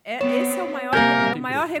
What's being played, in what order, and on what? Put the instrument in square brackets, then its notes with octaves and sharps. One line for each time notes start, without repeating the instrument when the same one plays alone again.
[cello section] B3 C4 [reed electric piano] C#5 [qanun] A5
[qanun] C3 A#3 [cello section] G3 [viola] A#4 [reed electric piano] G#5 G6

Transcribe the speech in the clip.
É, esse é o maior, é o maior preço, né?